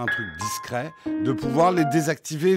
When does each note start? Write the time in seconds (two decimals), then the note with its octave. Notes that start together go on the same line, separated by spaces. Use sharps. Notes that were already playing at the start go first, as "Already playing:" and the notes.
0.08 G#6
0.41 C6
1.06 D#4
1.42 A#3
1.77 F5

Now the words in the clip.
un truc discret, de pouvoir les désactiver